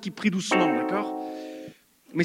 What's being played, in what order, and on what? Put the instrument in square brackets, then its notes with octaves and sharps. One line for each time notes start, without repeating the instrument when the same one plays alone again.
[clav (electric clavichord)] C4 D#4 F#4 A4 C#5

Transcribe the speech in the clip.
qui prient doucement, d'accord? Mais